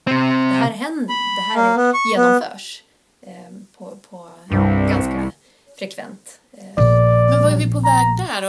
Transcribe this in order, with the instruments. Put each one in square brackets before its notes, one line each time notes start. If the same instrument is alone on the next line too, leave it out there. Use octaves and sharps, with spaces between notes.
[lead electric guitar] C3 C4
[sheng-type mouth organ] B5
A#3
B3
C#6
B3
[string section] C2 [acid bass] G2
[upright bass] A#1 [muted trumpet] D5
[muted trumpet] A#5